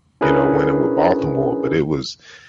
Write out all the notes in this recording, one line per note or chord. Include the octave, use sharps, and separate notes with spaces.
C#4 D4 E4 G#4 A#4 B4